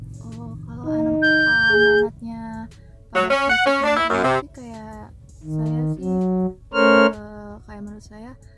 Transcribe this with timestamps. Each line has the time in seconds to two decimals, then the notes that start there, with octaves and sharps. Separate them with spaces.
0.86 D#4
1.22 G6
1.70 G#4
3.15 F#3
3.31 C#4
3.50 F#5
3.66 C#4
3.84 D4
3.97 E4
4.10 F#2
4.23 C3
5.43 D#3
5.98 F#3
6.74 A3 C#4 A#4 C5 C#5 F6